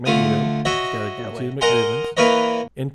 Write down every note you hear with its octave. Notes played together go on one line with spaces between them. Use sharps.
D3 A3 F4 D#6
F#4 C#5 D#5 E5
A#4 D#5 F#5 G#5 A#5 C6
E3 A#3 A#4 B4 C#5 D#5